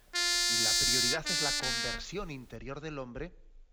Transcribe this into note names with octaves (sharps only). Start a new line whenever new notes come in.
F4
D4
A#3